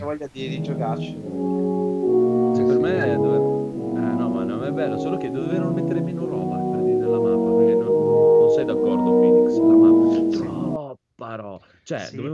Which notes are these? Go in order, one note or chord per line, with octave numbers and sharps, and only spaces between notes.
E2 D#3 G#3
F#3 C#4 G#4
B2 A#3 D#4 F#4
C#3 G#3 B3 E4 G#4
A#2 F#3 B3 E4
D#3 G#3 C#4 F#4
C#3 E3 B3 E4
D#3 F#3 B3 D#4 F#4
F#3 A#3 E4 A#4
D#3 G#3 D#4 F#4 A#4
F#3 B3 D#4 A#4
A#2 G#3 B3 E4
E2 C#3 F#3 B3 D#4